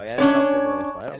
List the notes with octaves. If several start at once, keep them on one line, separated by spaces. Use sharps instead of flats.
C#4 D4 C#5